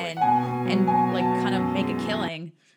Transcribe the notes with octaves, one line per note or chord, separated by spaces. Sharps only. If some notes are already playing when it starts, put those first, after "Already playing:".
F#5
B2 G#5
B2
F#3
B2 G#5
B2
A5
B2
F#2
G#3
E3